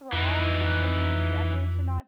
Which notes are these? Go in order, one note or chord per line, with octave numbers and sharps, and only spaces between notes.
F2 E3 D#4